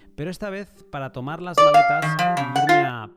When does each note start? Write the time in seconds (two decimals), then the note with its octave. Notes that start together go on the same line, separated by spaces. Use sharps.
1.58 D5
1.74 F5
2.02 D#3
2.19 F3
2.37 C#3
2.56 F#5
2.69 F4